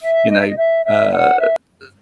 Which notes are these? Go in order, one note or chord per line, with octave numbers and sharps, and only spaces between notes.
E5
D#5
E5
D#5
E5
E5
F#5
E5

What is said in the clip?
you know, uh,